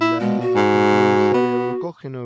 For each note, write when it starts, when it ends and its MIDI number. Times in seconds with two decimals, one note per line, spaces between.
0.01 0.18 64
0.20 0.45 47
0.20 0.40 56
0.41 1.81 66
0.56 1.30 44
1.34 1.74 59